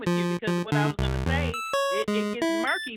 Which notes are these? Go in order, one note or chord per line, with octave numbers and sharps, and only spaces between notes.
F3
F3
D3
C2
E2
E6
C#5
G#3
E4
A6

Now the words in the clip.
with you because what I was going to say, it, it gets murky